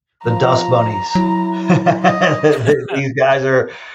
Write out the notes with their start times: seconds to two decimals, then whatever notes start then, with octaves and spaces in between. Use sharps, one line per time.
0.24 F3 A#5
1.15 F#3 E4
2.04 D#5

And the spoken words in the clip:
The dust bunnies. these guys are